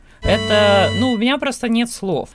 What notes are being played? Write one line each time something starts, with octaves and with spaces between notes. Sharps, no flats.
G2 A3 B5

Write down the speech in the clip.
это, ну, у меня просто нет слов.